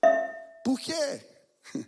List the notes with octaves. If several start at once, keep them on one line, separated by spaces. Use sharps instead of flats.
E5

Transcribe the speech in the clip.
Por quê?